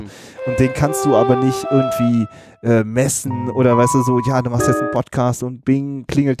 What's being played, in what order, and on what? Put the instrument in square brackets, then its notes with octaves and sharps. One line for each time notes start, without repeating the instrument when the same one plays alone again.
[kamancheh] C5
G4
E5
[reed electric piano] G#2 A#5
B5 C#6
D#4 F#4 G#4 D5 D#6 G#6